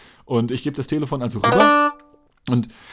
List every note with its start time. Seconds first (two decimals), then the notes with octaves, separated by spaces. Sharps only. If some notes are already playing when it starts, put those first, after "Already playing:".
1.44 A#3
1.52 B3
1.60 D4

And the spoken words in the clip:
Und ich gebe das Telefon also rüber. Und